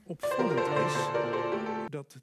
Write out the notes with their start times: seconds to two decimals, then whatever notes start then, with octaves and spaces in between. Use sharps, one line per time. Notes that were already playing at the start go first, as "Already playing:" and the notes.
0.23 D5
0.31 C5
0.39 F3 G4 A#4
0.51 A#4
0.57 A4 C5
0.67 D3 D5
0.76 A4 C5
0.95 A#2 A4 C5
1.14 A#4 D5
1.24 A#2
1.33 A4 C5
1.52 A3 G4
1.66 A4